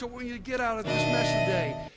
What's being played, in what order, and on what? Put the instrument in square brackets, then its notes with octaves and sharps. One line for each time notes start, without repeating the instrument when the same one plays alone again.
[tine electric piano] B2 D#3 [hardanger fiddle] D4 D#5 [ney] E5